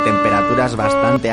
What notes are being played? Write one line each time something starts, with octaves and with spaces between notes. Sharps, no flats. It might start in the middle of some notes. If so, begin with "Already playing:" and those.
Already playing: D4
C#4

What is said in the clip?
temperaturas bastante